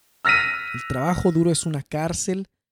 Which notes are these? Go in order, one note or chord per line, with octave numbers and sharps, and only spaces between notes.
E6 F6 A#6 B6 D#7